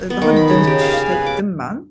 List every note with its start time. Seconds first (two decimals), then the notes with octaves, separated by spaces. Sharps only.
0.10 B3
0.22 D#3
0.36 B5
0.50 C#3
0.67 G4
0.81 F5
0.97 G#5
1.12 B4
1.26 D6